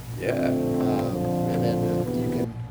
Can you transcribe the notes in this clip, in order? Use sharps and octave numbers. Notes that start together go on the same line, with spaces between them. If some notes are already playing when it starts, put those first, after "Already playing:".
F2 D3 A3 C4
F2 D3 F3
D2 C3 E3 B3